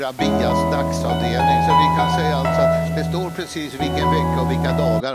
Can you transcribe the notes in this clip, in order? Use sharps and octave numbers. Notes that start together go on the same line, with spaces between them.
E2 E3 G#3 C#4 E4 F#5
B5
F#5
G#5
B5
F#5
E5
E2 E3 C#4 F#4 F#5
B5
G#5
F#5
E5